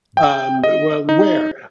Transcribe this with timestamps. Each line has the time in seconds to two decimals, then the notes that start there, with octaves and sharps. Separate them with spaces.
0.17 G5
0.64 D#5
1.09 D#4